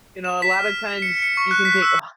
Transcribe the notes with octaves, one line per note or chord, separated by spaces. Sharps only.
E7
B6
F6
C#7
C#7
C#6
F#6
B6
E6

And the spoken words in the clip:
You know, a lot of times you can think,